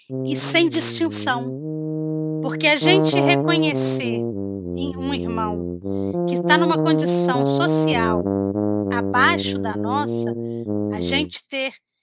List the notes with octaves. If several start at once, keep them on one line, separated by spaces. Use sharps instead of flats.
C3
C#3
A#2
G#2
C3
D#3
D#3
C#3
D#3
C3
A#2
G2
F2
F2
G2
F3
F3
D#3
F3
C#3
D#3
F2
G2
G#2
G2
G2
G2
G#2
A#2
A#2
G#2
F2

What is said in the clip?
E sem distinção. Porque a gente reconhecer em um irmão que está numa condição social abaixo da nossa, a gente ter